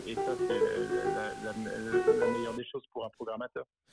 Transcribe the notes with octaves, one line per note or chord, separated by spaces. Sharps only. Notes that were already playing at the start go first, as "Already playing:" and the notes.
G4
F#4
F#4
B4
A4
F#4
F#4
G4
F#4
A4
B4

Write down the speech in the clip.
Et ça, c'est la, la, la, la meilleure des choses pour un programmateur.